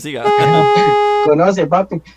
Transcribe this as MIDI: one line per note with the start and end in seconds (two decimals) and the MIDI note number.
0.25 1.26 68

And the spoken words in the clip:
siga. Conoce, papi.